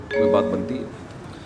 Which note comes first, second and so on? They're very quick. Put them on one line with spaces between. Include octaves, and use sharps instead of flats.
G#4 C#5 A#3